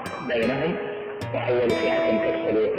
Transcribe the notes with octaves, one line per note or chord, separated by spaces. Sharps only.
G5
G#4
A#2
E4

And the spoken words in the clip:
بينهم وأول فئة تدخل